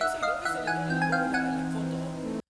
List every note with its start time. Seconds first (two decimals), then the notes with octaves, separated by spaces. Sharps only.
0.01 D#4 E5 F#5
0.23 D#5 F5
0.45 E3 E5 F#5
0.67 F#5 G#5
0.89 C4 G5
1.02 G#5
1.12 F5 G5
1.34 E3 F#5 G#5
1.79 E3
2.23 A3